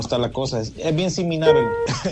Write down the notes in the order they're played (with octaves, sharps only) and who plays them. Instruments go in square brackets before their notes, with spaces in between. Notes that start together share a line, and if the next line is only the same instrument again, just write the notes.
[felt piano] A#4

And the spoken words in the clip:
está la cosa. Es, es bien similar el,